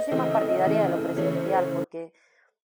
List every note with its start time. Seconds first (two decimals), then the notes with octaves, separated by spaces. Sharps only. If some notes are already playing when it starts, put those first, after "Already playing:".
Already playing: D#5
0.11 C#3 E3 A3 C4
0.64 C#3 E3 A3 C4
1.17 C#3 E3 A3 C#4 C#5
1.34 C5
1.52 C5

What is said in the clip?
soy más partidaria de lo presencial porque